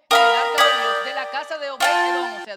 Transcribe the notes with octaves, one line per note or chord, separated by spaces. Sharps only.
A#4 F5 G5 B5 D#6
D5 G5 D#6 G#6 B6
F4 G5 A5